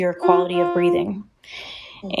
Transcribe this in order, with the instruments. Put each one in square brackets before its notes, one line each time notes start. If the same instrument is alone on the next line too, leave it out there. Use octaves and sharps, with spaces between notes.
[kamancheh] F4 [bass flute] F#4
[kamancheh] F4
[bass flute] F4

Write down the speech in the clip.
your quality of breathing. Mm-hmm.